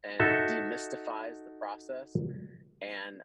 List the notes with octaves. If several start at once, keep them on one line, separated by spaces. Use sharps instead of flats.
D#4 F#4 A4 E5